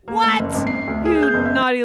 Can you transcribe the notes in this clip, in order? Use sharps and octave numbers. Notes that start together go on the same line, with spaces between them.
A#3
A3
F#1
G#1
C7
D2
G#4
G6
F#1
E5